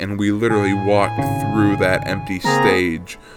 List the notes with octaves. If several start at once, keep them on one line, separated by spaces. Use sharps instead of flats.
A2 G#5
G#1 C#3
C#3 A#3 C4 G#4 A#5